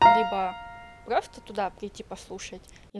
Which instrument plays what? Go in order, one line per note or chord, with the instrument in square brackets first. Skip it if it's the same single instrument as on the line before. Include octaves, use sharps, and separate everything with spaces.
[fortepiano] F5 A#5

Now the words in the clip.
либо просто туда прийти послушать, и